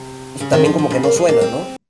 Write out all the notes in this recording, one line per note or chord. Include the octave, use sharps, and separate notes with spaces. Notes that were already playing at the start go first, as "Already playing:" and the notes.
Already playing: C3
C#3
D#3
F3
F3
C#3
A#3
G#3
A#3
C4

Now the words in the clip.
pues también como que no suena, ¿no?